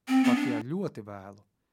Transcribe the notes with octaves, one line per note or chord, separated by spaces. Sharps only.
C4
B3
D4